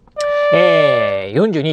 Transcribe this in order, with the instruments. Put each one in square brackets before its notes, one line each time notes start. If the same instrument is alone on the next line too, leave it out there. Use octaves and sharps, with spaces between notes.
[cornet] D5